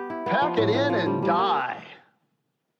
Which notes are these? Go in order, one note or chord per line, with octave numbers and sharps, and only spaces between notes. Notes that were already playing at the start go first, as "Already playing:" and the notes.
Already playing: B3 G4
E4
B3
F3
A2
A2
F3
G3
G3
A#3